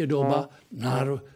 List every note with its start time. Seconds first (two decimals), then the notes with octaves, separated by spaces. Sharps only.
0.17 C#3
0.89 B2